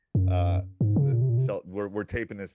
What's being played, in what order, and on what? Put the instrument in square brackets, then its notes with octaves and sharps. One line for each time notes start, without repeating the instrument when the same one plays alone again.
[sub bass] F#2
G#2
C#3
A#2
C3
A#2
C3